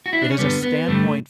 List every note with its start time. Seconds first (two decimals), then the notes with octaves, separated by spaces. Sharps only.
0.06 F#4
0.13 E4
0.22 D4
0.31 C#4
0.38 G2 D3 G3 B3
0.63 B3
0.88 G2 D3 G3 A3